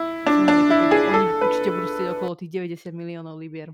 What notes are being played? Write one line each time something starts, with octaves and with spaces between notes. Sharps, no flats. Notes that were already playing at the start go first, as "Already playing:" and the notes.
Already playing: E4
D4
D4
E4
G#4
A4
B4